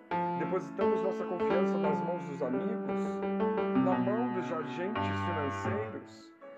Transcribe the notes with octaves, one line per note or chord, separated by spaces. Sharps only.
F3
A3
A3
G3
F3
G3
G3
G3
G3
A3
G3
C3
B2
G2
A2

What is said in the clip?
Depositamos nossa confiança nas mãos dos amigos, na mão dos agentes financeiros.